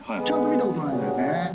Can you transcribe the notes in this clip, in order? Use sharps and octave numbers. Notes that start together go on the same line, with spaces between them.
D3 G#3 B3
A1 A#2 C#3 G3 F#4